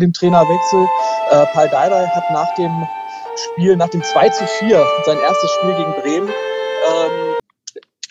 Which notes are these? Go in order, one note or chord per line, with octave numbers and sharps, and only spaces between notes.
C5 A5
E5
F5 A5
G5
A#4
A4
G5
E5
D5
D5
G4
A4 C5
A#4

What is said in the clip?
dem Trainerwechsel. Äh, Paul Dardai hat nach dem Spiel, nach dem 2 zu 4, sein erstes Spiel gegen Bremen, ähm,